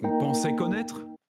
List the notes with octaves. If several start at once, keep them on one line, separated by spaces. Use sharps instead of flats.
A#3 D#4 A#4 G5 A#5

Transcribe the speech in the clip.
pensait connaître